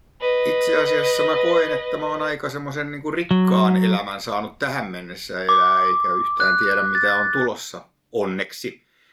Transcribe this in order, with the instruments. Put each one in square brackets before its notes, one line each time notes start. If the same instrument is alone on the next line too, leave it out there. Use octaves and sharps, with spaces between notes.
[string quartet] B4 D#5
[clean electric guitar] F#3
[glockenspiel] D6
F#6
A6